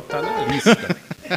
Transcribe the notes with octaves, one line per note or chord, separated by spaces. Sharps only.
A#4
A4
G#4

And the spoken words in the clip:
está na lista.